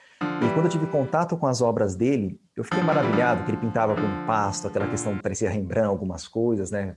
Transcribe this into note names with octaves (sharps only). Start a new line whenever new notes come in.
D3 F3
E3 G3
D3 F3
D3 F3
E3
D3 F3
E3 G3
D3 F3
E3
D3 F3
A#2 D3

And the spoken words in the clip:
E quando eu tive contato com as obras dele, eu fiquei maravilhado que ele pintava com impasto, aquela questão parecia Rembrandt, algumas coisas, né?